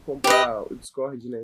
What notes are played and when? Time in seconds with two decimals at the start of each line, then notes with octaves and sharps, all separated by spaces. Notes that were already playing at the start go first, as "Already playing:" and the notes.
0.24 G4
0.27 B4
0.30 D#5